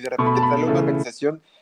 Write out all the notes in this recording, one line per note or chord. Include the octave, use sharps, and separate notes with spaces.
B2 A3 C#6
B5
A5
B5
C#3 E3 A3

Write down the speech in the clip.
de repente traerle una organización